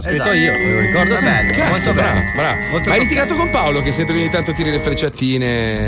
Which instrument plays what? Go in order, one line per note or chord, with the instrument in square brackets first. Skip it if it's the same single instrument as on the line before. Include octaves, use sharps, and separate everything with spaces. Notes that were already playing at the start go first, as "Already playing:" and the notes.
[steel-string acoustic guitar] B3 [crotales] A6
[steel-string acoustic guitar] B3 [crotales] B6
[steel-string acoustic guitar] F#4 [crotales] C7
[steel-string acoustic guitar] F#3 [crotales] C7
[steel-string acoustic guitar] G3 [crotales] A#6
[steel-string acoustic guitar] G3
[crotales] A6
[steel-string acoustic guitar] G3
[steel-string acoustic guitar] F4 [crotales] B6
[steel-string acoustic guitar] F4 [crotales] C7
[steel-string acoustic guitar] G3
G3
F4
D2
C#3
G#3
E3
[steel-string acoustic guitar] E3 [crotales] C#7
[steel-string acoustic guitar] E3
G#3
C#3
G#3
D#3
G#2
G#2
G#2
G#2
D#3
G#3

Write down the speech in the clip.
Scritto Esatto. io, me lo ricordo. sì. bello. Cazzo, Molto bravo, bravo. Molto Ma hai toccato. litigato con Paolo che sento che ogni tanto tiri le frecciatine.